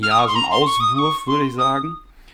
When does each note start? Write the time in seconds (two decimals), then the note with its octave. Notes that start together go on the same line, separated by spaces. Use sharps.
0.03 F6
0.11 D#6
0.19 C#6
0.28 C6
0.35 A#5
0.51 C6
0.66 C#6
0.80 D#6
0.94 D#6
0.99 C#6
1.28 C6
1.58 D#6